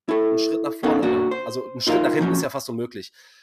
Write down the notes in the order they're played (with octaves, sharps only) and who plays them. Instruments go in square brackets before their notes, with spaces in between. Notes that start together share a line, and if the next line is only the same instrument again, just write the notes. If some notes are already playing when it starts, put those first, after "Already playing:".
[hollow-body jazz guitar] E4 A4
B3 C#4 D#4 A4 F5 F#5
A#2 A#3 D4 F#4
C5
D#4 F4 A#4 F5
A#2 F3 F#3 C#4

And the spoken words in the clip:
ein Schritt nach vorne, also ein Schritt nach hinten ist ja fast unmöglich.